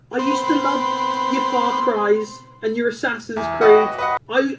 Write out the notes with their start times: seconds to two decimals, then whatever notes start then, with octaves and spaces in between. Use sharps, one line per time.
0.19 B3 C4 C5
3.36 E2
3.61 F#4 G4 B4 D#5 F#5
3.98 B4 D#5 F#5